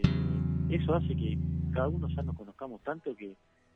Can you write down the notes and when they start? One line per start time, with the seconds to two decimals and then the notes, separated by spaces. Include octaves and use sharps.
0.04 E2 C#3 F#3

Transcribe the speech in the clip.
eso hace que cada uno ya nos conozcamos tanto que,